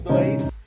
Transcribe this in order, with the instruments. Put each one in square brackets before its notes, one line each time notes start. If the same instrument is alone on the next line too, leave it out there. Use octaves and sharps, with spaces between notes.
[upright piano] D2 C3 E3 G3 C#4 D#4